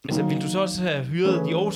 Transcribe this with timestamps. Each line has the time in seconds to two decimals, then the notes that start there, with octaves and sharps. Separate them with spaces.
0.09 D#3 F#3 A#3 D#4
1.25 E3 A3 C#4 G#4 B4 C#5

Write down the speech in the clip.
altså, vil du så også have hyret de Aarhus